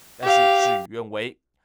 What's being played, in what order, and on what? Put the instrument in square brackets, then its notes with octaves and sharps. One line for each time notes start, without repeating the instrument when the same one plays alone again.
[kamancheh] G4 F5